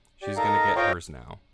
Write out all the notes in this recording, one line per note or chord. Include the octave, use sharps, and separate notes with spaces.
G4 D5
D#4 A4 A#4 F5 A#5
F4 C5 C#5 D#5 F5 G5